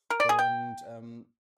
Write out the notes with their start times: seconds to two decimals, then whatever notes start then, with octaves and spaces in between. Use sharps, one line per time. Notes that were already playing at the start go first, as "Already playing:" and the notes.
0.10 A#4
0.20 D5
0.29 G#4
0.39 G5